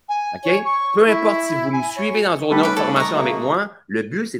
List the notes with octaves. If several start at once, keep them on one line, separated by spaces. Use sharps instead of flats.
G#5
C#5
C#6
E4
G#5
C#5
G3 A3 D#4 G4 A4 B4
C#4 B4 D6
A4 B4 C#5 B5
D#5 A#5 C#6
C#3 A#3 F#4 D#5 E5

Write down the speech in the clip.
OK? Peu importe si vous me suivez dans une autre formation avec moi, le but, c'est